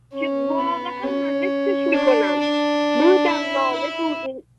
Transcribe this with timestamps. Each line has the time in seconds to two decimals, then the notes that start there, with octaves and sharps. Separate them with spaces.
0.13 C#4
0.58 B3
1.03 C#4
1.93 D4
2.38 D4
3.28 E4
3.72 E4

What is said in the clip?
که واقعا من حسش می‌کنم. بودم ناله بودم